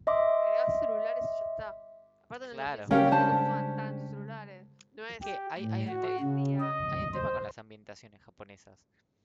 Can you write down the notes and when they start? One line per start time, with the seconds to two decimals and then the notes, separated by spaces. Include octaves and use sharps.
0.07 D#5 E5 C6 D6
2.91 C#3 G3 G#3 C#4 G4 A#4 F5 G5
3.11 D4 C5 A5
5.22 G4
5.59 A2
5.88 F#4
6.20 C#3
6.60 D#5
7.14 C5